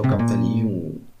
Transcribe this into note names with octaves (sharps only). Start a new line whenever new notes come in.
C3
G2
A#2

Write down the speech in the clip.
o capitalismo,